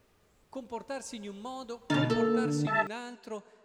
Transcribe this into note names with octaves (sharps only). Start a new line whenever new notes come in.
B2 D3 D#4 F6 A6
A#3 A4
D3
E5 A5